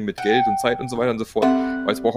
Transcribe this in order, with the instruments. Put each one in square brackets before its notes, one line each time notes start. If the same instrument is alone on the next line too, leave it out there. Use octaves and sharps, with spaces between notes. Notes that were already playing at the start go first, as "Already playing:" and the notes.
[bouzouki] F#5 G5
[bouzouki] G3 F#5 [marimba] C4 A4 E5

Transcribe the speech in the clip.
mit Geld und Zeit und so weiter und so fort, weil es braucht